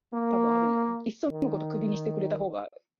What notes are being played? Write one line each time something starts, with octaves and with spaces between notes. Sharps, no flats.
A#3
D#3